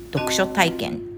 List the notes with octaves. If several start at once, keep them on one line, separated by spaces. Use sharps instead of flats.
C4 D4 F#4 D#5 A5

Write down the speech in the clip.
読書体験」